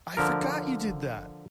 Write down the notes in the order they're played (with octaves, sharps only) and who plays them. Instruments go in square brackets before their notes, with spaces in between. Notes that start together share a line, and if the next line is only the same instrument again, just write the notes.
[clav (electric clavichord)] D3 F3 A#4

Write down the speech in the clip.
I forgot you did that.